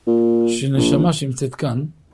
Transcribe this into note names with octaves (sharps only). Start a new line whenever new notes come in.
A#2
A#1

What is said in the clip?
שנשמה שנמצאת כאן,